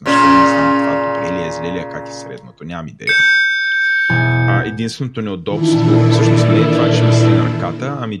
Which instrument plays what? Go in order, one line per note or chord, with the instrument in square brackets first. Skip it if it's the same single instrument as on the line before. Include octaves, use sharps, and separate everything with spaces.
[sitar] A#2 C#3 C#4
[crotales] G6 C#7
[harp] E1 B2 G#5
[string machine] A#2 D#3 E3 D4 E4 A4